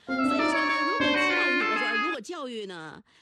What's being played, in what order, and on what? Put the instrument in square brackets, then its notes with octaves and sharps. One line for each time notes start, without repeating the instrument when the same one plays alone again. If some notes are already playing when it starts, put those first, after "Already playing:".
[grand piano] C4 [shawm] F5
[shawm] E5
[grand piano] D4
[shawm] E5
[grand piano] D#4 [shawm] D5
[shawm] C#5
C#5
[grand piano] D4 [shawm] C5
[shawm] F#4
F4
A4
G#4
G#4